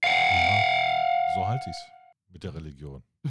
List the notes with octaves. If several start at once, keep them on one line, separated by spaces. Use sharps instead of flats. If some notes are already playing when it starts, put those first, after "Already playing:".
F5 F#5